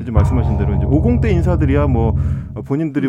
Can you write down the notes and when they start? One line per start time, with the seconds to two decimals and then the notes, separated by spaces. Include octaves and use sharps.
0.16 F1 C#2 A#2 C#3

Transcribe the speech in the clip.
이제 말씀하신 대로 이제 50대 인사들이야 뭐 본인들이